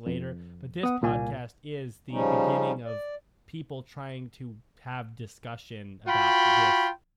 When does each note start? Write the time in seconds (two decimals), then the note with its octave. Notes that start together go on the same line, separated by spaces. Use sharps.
0.06 F2
0.83 B3 F#5 D#6
1.03 C2 A#2 A#3 G#5
2.11 C#3 F3 G3 C#4 D#4
2.84 D5
6.07 F4 F#4 G5 B5